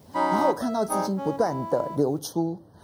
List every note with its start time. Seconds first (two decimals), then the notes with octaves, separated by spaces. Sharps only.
0.15 F#3 C#4 D#4 B5
0.62 E5
0.89 G3 C4 D#4 G#4
1.17 C#4
1.38 E4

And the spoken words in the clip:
然后我看到资金不断的流出。